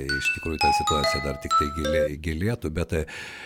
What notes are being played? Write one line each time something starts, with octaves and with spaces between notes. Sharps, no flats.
F#6
E7
G#5
D#6
E5
E6
C5